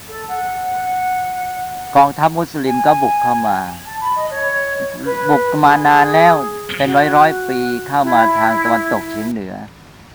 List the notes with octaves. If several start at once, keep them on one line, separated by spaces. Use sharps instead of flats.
A4
F#5
G#5
A5
B5
D#5
C#5
B4
G#4
F#4
E4